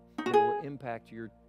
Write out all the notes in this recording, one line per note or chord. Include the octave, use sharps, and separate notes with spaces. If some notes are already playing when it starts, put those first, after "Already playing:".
D#4
F#4
G#4